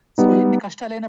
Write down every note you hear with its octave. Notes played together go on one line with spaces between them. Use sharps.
G3 B3 D#4